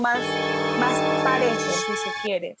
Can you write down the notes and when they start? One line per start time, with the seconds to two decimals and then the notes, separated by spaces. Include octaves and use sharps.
0.16 G2 D#3 A4 G#5 C#6 A6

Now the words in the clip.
más, más parejo, si se quiere,